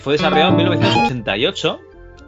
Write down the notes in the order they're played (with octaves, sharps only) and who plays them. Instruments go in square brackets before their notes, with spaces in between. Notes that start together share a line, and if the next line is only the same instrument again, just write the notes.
[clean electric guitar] F#3
[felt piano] G5
A2 D4
[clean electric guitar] A#2 E4 A#4
[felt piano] A#3 A#4 [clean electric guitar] G#5